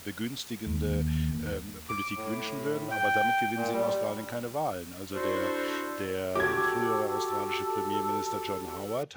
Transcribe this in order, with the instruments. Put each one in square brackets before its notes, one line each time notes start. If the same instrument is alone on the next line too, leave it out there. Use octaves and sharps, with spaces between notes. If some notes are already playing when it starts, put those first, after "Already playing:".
[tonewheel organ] D#2
[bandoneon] D6
A2
G5
A#2
G3
[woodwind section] D4 E4 F#4 A4 C5
[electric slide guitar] F#4 G4 [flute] A4 [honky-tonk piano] D6 G#6